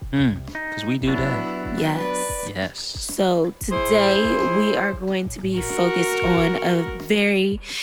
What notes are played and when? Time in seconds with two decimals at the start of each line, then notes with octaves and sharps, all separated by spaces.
0.55 D#4
1.08 F#3 B3 D4 E4
1.96 B4 D5
3.71 E4 G#4 C5
5.57 F#4 A#4